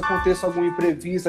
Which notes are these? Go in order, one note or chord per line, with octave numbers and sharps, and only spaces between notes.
A5 C#6 D6 F#6 A6